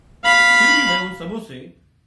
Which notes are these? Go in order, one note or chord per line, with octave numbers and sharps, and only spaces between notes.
F5 B5